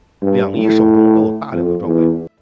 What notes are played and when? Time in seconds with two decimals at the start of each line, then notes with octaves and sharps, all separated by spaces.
0.22 G2
0.54 A2
1.53 F2
1.86 E2